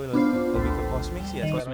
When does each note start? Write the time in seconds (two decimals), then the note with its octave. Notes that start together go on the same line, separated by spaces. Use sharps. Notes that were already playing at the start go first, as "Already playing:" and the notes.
0.13 B3 D4 F4 C5
0.55 A1 D2 A2
1.20 G3
1.42 D#3